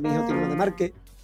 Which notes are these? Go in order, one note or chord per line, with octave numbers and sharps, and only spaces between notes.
A#3
F3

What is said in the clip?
mi hijo tiene una de Marque,